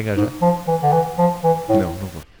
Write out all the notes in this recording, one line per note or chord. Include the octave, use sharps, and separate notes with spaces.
G#2
F3
E3
D3
E3
F3
E3
A2